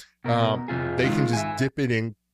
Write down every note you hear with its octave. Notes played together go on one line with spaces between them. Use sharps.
B2 A#4
F2 C3 F4 G#4
D#3 G#3 F4
E5 G#5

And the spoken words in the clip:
um, they can just dip it in,